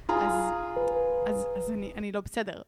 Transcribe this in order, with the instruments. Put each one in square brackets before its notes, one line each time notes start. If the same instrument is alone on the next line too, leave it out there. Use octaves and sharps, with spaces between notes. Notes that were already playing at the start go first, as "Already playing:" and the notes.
[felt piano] F4 G#4 A#5
[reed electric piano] B4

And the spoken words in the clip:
אז אז, אז אני, אני לא בסדר.